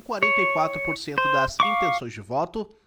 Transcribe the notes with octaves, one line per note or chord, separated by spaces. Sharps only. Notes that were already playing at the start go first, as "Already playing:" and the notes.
C#5
C5
F5 C#6 D6